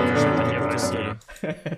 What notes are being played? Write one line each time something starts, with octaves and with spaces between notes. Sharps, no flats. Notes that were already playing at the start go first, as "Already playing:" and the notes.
Already playing: F#2 D3 B3
D3
F#2
D3
F#2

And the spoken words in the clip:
уточнял, на какой территории?